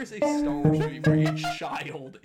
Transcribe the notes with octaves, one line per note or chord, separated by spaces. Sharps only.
D4
D#3
D#3